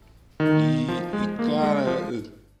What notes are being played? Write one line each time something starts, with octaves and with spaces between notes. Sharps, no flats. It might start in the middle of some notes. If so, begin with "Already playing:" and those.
D#3
F3
G#3
A#3
G#3
F3